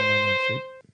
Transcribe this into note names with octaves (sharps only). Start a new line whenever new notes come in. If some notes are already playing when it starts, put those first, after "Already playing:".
Already playing: C5